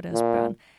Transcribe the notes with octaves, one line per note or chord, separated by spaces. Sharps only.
A#2